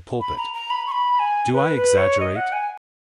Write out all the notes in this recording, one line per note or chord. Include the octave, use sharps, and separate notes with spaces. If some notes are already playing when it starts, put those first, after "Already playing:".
B5
A#5
A#5
B5
C#6
B5
G#5
B4
B4
C#5
D#5
F#5
G#5